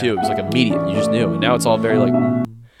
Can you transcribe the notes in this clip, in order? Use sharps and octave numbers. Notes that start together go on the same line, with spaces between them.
F#5
G#3 E5
E3
C#4 D5
A3 D5
E3
C#4
A3 C#5
B2 E5
C#4 E5